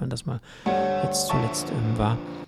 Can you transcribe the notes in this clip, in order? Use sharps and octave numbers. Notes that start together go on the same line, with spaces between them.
D2 G2 A3 G4 C#5 F#5
D3 F3 E5 A5 C#6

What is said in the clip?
wann das mal jetzt zuletzt ähm, war.